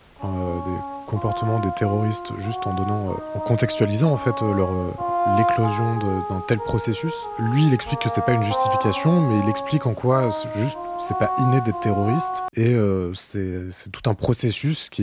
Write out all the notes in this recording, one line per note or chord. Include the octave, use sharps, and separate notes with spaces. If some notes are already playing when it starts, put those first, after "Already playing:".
C#4
F4
F4
F#4
D#4
D#4
C#4
F4
G#4
G#4
A#4
G#4
A#3
C4
C#4
D#4
F4
F#4
F4
F#4